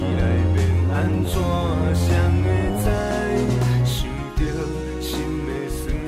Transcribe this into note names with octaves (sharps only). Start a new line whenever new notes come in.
F#2
F2
F#2
F2
F2
F#2
G2
G#2
B2
B2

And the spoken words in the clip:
来变安怎，谁会知？想着心的酸